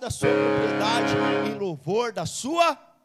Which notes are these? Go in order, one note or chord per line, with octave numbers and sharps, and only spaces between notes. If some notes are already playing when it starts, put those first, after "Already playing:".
G#2 C#3